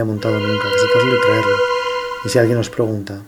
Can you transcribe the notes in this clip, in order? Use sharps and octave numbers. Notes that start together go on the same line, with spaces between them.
B4 C6 F6